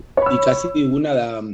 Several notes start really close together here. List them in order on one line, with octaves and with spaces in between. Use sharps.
C#5 B5 E6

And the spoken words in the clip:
ikasi diguna da